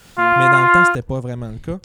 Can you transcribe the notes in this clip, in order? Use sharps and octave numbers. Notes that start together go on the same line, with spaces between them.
F4
F4